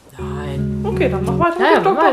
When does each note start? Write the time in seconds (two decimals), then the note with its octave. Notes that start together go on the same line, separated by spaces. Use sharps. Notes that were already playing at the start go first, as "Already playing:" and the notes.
0.19 D#2 C#3 G#3 F#4
0.55 D#2 C#3 G#3
0.92 D#2 C#3 F#3 F#4
1.28 C#3 F#3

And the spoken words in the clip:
Nein. Okay, dann mach weiter Ja, ja, mit dem weiter.